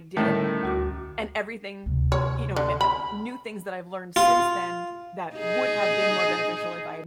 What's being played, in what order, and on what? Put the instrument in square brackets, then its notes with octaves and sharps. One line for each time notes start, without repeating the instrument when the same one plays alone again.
[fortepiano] A2 D#3 A3 [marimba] D3 G3 C#4
[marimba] D2 F#4 D6
[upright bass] D2 C3
[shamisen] C#5
D3
B5
[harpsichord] F4
[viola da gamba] D#4 G#4